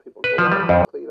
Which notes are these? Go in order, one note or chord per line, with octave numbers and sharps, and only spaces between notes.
B4
F3
G3
F2